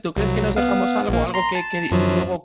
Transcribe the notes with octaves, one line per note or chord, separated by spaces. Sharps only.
C2 F#3
B3 F5
A#1 A#3
A#5 C6
A5
F#2 F3 F#3